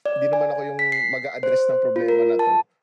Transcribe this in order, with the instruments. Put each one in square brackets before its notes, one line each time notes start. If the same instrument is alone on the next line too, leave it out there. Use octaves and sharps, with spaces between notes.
[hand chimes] D5
G#5
B6
C7
C5
F4
A#4
A5